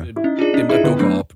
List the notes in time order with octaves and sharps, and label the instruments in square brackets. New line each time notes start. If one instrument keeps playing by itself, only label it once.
[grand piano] E4
[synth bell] C#4 [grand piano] D#4
[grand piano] D4 [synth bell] F4 G#4
[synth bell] C#4 [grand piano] D#4
[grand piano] E4 [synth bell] F4 G#4
[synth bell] D3 [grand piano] B3
[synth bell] F#3 A3 D4